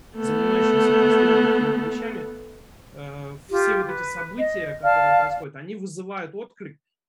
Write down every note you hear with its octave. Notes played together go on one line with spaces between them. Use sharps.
A3 B3
F4 G4
B4
D#5
D5 F5 A5 F6